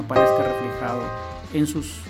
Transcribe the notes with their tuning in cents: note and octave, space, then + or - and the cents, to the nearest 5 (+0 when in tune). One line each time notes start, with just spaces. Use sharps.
G4 +0 C5 +5 D#5 -5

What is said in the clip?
aparezca reflejado en sus